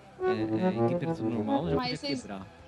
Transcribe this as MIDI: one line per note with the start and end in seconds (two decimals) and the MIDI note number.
0.21 0.32 66
0.32 0.44 45
0.46 0.55 45
0.59 0.68 54
0.73 0.86 46
0.87 0.96 53
1.02 1.11 52
1.16 1.28 45
1.31 1.41 44
1.47 1.56 61
1.60 1.76 40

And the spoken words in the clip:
é, é, em temperatura normal, já Mas podia quebrar.